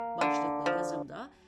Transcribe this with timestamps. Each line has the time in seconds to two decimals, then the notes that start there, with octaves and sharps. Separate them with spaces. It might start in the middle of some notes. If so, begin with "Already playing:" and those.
Already playing: A#3
0.21 D3
0.66 F3